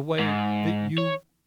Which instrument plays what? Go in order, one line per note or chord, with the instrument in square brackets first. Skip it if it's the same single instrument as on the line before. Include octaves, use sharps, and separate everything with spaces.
[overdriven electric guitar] G#2
C#5